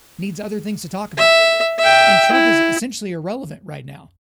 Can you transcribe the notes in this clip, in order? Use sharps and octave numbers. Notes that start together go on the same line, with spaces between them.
E5
E5 G5
E4